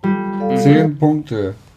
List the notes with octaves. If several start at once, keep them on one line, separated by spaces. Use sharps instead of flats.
G3 F4
A4 D5 F5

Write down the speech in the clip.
Mhm. 10 Punkte.